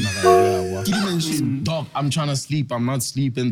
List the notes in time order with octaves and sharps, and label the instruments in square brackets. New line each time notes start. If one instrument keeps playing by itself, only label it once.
[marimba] F#4 A#4 F5 C#6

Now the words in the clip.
tima, ka beha kwa. Dimension. Dog, I'm trying to sleep. I'm not sleeping.